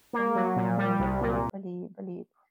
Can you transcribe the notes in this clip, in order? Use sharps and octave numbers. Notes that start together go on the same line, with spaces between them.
A#3
F#3
A#2
G3
C2
A#2